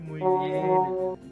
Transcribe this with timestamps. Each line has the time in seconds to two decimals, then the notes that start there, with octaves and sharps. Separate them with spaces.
0.21 F#3
0.58 F#3